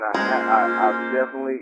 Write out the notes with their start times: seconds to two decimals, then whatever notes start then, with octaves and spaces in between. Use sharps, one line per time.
0.14 G#3 A#3 C#4 F4 C5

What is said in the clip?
I ha- I I definitely,